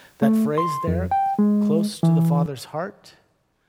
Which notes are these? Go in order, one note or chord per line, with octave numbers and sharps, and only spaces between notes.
A3
C6
F2
G5
G#3
E3